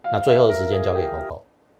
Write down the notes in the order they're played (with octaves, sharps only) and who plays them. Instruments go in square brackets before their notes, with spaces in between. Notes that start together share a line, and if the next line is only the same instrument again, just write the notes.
[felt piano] F5
E5
A#4
G#4
G#4
G4